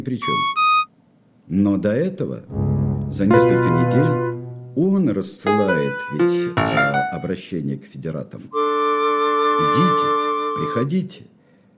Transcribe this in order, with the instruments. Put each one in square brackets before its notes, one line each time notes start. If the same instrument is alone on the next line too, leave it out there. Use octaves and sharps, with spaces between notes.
[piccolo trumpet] C#6
D#6
[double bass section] G1 C#2
[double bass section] B2 [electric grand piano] F4 B4
[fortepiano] G#4
B4
F3
A1
F5
F#5
[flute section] D4 A4 C6 D6